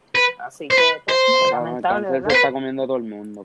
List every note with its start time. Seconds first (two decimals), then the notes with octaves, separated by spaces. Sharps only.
0.15 B4
0.71 C5
0.78 B4
1.09 C5
2.30 C5
2.35 B4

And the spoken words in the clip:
Así que, pues, Está cabrón, el lamentable, cáncer se está comiendo a todo el mundo,